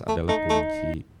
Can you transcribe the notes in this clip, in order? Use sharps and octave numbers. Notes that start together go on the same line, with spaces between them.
A3
A3 D#4
A3